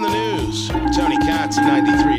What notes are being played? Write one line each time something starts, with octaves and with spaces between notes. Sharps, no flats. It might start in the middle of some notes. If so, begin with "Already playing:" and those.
Already playing: E4
D#4
D#4
D4
D#4
D#4
D4
D4
D#4
D4
D4
D#4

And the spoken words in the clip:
the news. Tony Katz at 93